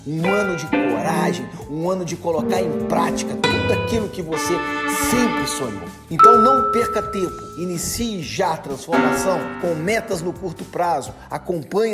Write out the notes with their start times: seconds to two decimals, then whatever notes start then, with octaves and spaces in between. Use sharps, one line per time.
0.24 B4 G5 F6
0.73 D4 G4 B4 C5 F5
0.96 F3 G#3
1.60 A4
2.38 B2 G3 A3 A#3
2.95 C4
3.44 F2 G#2 G#3 B4
4.32 D4 A4
6.19 G#4 E6
8.92 E2 C3 B3 C#4 F5